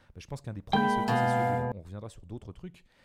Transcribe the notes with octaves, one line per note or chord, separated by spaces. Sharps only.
G#3 A#3 G5 B5 G6
B2 F5